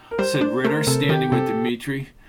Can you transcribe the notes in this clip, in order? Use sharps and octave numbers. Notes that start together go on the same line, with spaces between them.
A#4
G3 C5
D4
A3 A#4
C3 A4
D#3 G4
C3 A4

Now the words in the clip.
said Ridder, standing with Dimitri.